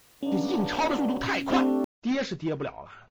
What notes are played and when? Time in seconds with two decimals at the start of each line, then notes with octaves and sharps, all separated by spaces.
0.23 C#3 F#3 B3 C#4 D4
1.51 A3 C4 D4 G4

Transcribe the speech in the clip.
就印钞的速度太快，跌是跌不了了，